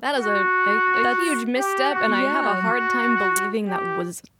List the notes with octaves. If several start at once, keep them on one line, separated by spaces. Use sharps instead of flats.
F#4
G4
F#4
G4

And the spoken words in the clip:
That is a, a, a huge misstep, and I have a hard time believing that was